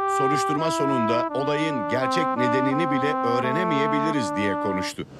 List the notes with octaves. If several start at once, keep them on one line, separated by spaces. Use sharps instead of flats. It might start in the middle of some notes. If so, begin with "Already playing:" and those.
Already playing: G4
E4
D4
C4
D4
C4
A3
D4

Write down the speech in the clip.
soruşturma sonunda olayın gerçek nedenini bile öğrenemeyebiliriz diye konuştu.